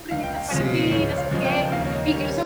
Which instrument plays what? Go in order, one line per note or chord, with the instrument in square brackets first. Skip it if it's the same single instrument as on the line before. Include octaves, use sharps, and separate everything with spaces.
[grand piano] C#2 F5
G5
F5
C#3 F3 G#3 D#5
C#2 C#5
F5
C#3 F3 G#3
G5
D#2 F5
C#5
D#5
D#3 G3 C#5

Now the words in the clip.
proyectos para ti, no sé qué. Incluso